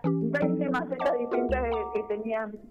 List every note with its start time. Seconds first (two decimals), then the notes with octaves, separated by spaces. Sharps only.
0.04 E3 C#4 G4
0.42 F3 F#3 C4 D#4 A4
0.99 C5 D#5 F#5 A5 D6
1.31 F4 F#4 G#4 A#4 E5 F#5
1.49 C#2 E7
1.71 F#5 A#5 D6